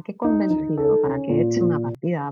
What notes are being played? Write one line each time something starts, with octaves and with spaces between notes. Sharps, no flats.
D#4
D#4
A4
C#4
A#2
A#2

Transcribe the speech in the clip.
que he convencido para que eche una partida,